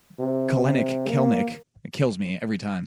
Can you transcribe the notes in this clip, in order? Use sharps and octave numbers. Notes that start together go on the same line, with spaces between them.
C3
C3
A#3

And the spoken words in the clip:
Kalenic, Kelnick, it kills me every time.